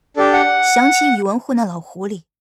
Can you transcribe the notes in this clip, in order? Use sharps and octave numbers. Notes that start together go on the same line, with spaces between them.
D4 G4 A4
F#5